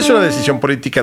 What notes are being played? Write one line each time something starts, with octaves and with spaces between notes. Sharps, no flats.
D4